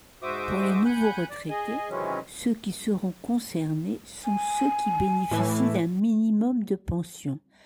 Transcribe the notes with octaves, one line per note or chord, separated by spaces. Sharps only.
G#2 F#4 C5 E5 D6 D#6
F#5 G#5 B5 F#6 G6
D5
G#4 D#5 G#5
C3 D#3 E3 F#3 G#3 C#4
G#5
A2 E3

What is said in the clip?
Pour les nouveaux retraités, ceux qui seront concernés sont ceux qui bénéficient d'un minimum de pension,